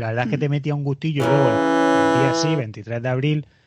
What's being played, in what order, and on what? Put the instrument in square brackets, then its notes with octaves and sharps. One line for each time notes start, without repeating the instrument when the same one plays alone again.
[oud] C#3 C#4 A#4 [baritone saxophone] E3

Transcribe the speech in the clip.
la verdad es que te metía un gustillo y luego el, el día sí, 23 de abril,